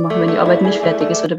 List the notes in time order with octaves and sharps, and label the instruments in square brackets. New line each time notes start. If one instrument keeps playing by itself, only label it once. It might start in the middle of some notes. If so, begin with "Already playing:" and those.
Already playing: [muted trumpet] D5
[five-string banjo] A3
A3
E4
G#4
A3
A3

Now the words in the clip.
machen, wenn die Arbeit nicht fertig ist oder